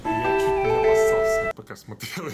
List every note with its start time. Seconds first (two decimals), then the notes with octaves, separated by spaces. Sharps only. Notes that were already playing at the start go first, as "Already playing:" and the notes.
0.05 E4 A5
0.24 G4
0.45 A5
0.57 G5
0.64 A4
0.70 A5
0.84 A4 E5